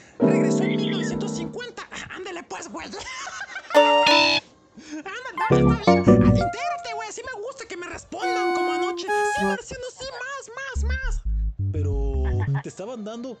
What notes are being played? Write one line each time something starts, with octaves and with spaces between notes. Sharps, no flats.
D#3 G3 A3 B3 C#4 A#4
D4 A4 D5 A#5
D4 E4 G#5 A5
A5 C6
C#2 F3 G#3 B3 D6
F#2 F4 A#4 D5 C#7
A1 G2 A#2 F#3 B3 D5
F5
F4 F#5
G#4 G#5
G3
C#2
D1
G#1
G2
F#2
G#1
C#2
G2
C#3